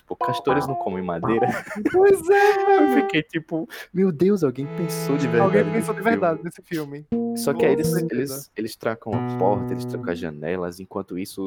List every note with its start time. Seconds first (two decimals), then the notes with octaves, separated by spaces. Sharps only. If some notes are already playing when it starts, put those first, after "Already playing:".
0.21 F4 B4
0.48 E2 D3 C4 B4 G5 G#5
0.68 F4
0.91 A4
1.22 B1 E2 A2 C3
1.37 G4 F#5
2.35 G4
4.59 E3 G#4 A4
7.12 A#3
7.60 A#4
7.84 E3
9.12 B2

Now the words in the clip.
pô, castores não comem madeira. Pois é, velho. Eu fiquei tipo, meu Deus, alguém pensou de verdade. Alguém pensou de verdade filme. nesse filme. Só que aí eles, eles, eles tracam a porta, eles tracam as janelas, enquanto isso